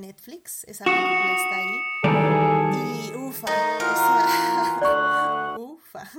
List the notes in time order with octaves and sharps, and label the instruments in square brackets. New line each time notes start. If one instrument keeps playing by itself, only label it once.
[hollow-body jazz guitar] F#4 [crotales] D#6 C#7 E7
[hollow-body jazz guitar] D#3 G3 D5 [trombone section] E3 G#4 A4
[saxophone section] A3 A#4 D#5 [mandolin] D#4
[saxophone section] E3 F4 F#4 [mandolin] A#4
[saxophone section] D2 A3 F#5 [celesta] D5 C#6